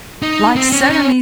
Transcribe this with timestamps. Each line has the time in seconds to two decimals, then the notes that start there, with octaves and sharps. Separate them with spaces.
0.22 D#4
0.56 C4
0.72 C#4
0.90 C#4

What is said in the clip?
Like suddenly